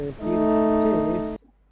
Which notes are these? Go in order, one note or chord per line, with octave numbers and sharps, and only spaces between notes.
A3 D#4